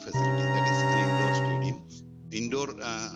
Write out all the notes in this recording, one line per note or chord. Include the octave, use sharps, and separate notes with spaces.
G2 C3 C#4 A#5